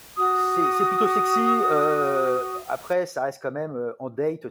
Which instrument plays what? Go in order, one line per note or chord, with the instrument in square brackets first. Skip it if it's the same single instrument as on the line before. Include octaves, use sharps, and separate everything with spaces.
[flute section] F#4 D#6